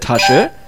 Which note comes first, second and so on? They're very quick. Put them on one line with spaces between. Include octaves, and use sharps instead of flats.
D5 B5 G5 G#5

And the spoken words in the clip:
Tasche.